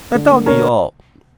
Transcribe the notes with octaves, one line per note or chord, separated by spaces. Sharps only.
D3
A#3
D3 A#4 C#5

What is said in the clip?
那到底哦，